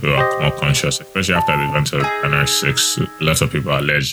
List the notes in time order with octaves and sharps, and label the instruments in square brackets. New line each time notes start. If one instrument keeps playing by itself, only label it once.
[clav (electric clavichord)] G4 C5 D#5
[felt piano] A5
[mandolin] D#4 G#4 [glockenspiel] E6 G#6 A#6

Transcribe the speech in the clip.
people are more conscious, especially after the event of January 6th. A lot of people allege